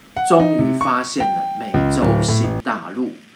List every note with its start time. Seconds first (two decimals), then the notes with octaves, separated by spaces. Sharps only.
0.17 F#5
0.40 D#4
0.59 C3
0.81 C#6
1.20 G5
1.74 C#2
2.02 D1
2.28 A2
2.44 A1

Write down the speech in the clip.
终于发现了美洲新大陆，